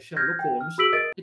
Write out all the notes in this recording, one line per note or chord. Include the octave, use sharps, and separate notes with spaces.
F6 G6 G#6 A#6
G5
F6
F#4 G#4 E6 B6 D7 F#7
A#4 D#5 D#6 A6 D7